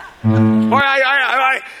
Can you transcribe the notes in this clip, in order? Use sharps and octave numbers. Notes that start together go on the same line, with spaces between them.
A2